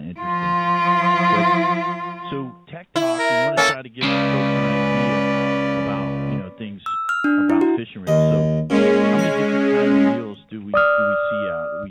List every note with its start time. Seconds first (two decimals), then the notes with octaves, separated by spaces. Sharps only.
0.20 F3 F4
2.96 E4
3.19 A#4
3.57 A#3 C#4 A4
4.03 C#2 C#3 C#4 B4 D5
6.86 E6
7.09 F6
7.24 D4
7.50 E4
7.61 F#4
8.07 D#2 D#5
8.70 A#2 G#3 C#4
9.19 G#5
10.74 D5 D#6 F6